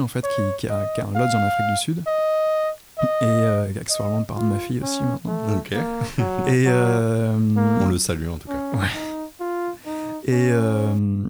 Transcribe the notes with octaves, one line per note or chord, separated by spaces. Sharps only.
C#5
D#5
F5
D#5
D#5
D#5
F4
C#4
A3
A#3
F#3
F#3
A#3
C#4
D#4
F4
D#4
C#4